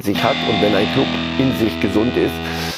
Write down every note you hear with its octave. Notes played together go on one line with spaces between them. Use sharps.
E2 F5